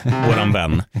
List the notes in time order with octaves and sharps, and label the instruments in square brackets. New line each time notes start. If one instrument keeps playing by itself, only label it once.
[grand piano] C3
D#3
F3